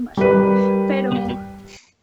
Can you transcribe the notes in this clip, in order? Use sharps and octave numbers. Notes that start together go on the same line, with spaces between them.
G3 A#4 B4